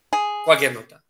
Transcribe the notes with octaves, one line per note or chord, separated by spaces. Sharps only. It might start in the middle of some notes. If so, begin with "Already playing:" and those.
G#4